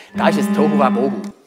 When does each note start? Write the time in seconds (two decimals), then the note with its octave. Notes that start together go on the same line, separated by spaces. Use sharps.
0.13 G3 G#3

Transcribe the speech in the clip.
Da ist es Tohu Wabohu.